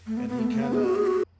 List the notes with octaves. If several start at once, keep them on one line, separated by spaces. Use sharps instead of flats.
A3
B3
B3
A3
A3
B3
G#4
F#4
G#4
F#4